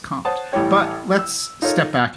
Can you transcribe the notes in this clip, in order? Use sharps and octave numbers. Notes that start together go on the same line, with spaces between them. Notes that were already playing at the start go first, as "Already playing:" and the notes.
C5 C#5 F#5 A5 D#6
A1 E3 G3 G4 C#5 G5
E6
D#4 F4 A4 A#4 C#5